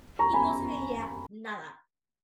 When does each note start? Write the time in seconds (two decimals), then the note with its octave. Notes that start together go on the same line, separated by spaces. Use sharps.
0.19 A#5 C#6
0.33 G#5 B5